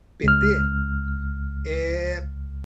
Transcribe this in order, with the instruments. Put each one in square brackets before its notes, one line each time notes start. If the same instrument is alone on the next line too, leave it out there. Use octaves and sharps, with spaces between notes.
[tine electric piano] C#2 F6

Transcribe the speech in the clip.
PT, é